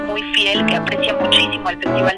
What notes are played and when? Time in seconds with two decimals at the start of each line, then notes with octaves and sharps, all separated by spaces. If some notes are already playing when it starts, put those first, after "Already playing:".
Already playing: D4
0.55 A2 E3 A3
0.87 C#4
0.98 D4
1.10 C#4
1.20 G#2 G#3 D4
1.86 B2 G#3 C#4 E4